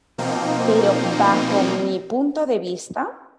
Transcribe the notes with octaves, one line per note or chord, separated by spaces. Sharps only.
B2 F3 A#3 C4 D#4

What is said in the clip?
pero bajo mi punto de vista,